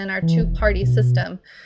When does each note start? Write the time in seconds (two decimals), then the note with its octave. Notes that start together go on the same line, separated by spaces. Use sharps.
0.22 E3
0.41 E1
0.60 A#1
0.82 B2